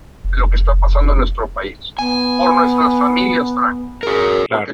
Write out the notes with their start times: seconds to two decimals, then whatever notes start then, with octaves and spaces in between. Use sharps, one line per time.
0.24 F1
1.99 B3 G#5
4.03 F#4 G#4 A#4